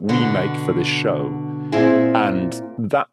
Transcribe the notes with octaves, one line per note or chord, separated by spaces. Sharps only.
B2 D3
A#2 C4 E4 G#4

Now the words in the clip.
we make for this show, and that